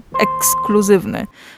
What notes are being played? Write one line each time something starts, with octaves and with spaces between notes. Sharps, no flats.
D#2 C5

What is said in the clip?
ekskluzywny